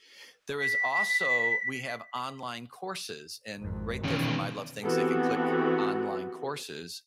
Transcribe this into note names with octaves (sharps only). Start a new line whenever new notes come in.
B6
G#1 F2
B2 D#3 E3 C#4
E3 B3 C4 F#4 G4 A4